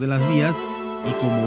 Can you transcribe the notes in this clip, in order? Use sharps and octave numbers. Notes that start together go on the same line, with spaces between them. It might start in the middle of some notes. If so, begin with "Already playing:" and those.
A3 A#3 C5 E5 B5
A3 F#4 A4 E5
D3 G3 F4 G4 E5 C6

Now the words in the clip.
de las vías, y como